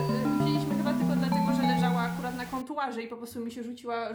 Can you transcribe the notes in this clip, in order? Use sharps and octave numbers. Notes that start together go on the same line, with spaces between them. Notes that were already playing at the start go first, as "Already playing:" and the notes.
Already playing: D3 B5
A3
D4
D3
D3
G#3
B3
F3
F3
G#3 A5
B3
F3 G#5
F3